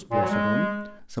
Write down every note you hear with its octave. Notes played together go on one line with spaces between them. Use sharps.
A#2
F#3
G#3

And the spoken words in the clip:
spôsobom sa